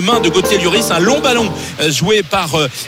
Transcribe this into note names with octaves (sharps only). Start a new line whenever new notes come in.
D#2 D#3 A3 A#4
D#2 D#3 A3 C5
D#2 D#3 A3 D5
D#2 D#3 A3
F1 F2 C3 D#3